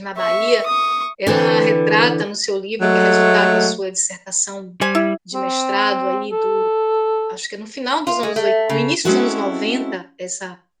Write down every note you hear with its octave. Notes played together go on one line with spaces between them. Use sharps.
E5 C#6
C#6 D#6
D3 E3 C4
F#3 G#3 A3
G3 C5 G#5
E4
C4
A4
F4
G#3
A3
C#3
G#3 C4 C#4 E4 F#4 A4